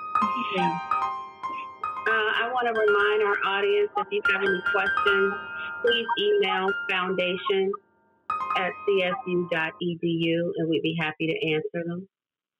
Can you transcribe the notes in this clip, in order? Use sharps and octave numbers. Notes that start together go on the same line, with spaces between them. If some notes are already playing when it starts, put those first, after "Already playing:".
Already playing: D#6
D#6
C6
G5
A#5
D#6
C6
C6
D#6
C6
D#6
G6
F6
G6
F6
G6
F6
G6
D#6
F6
G6
F6
D#6
C6
D#6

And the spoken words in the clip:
Yeah. Uh, I want to remind our audience if you have any questions, please email foundation at csu.edu and we'd be happy to answer them.